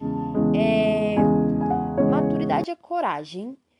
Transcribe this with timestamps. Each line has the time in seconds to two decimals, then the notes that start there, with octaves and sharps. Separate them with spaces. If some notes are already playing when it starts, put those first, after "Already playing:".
Already playing: E2 C#3 G#3 A5
0.34 E2 C#3 G#3
1.16 E2 C#3 G#3 G#5
1.61 G#5
1.70 F#5
1.97 E2 C#3 G#3 C#5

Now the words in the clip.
É, maturidade é coragem